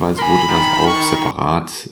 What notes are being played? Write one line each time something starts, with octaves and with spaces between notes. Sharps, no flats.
A#4 G#5 B5
D#3
C#6